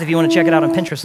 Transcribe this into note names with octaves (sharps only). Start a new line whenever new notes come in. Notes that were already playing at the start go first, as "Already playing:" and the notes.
E4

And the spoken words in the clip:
if you want to check it out on Pinterest